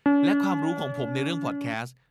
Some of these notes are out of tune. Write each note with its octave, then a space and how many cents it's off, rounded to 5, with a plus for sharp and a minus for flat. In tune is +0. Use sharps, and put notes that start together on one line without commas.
C#4 +45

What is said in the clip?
และความรู้ของผมในเรื่องพอดแคสต์